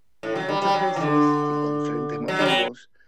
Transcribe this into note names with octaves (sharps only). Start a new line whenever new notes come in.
A2
F#3
G3
G3
F#3
E3
D3
F#3
G3
F#3